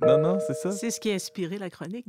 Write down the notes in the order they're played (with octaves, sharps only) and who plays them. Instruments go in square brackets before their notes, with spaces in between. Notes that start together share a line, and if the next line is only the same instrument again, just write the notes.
[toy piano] A#4 D#5